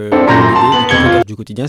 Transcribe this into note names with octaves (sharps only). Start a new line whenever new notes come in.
C4 D4 E4 A4
F#2 A#2 A#5 C6 G6 A#6
A5 C6
B3 F#7
F2 G#6 C#7 G7
F4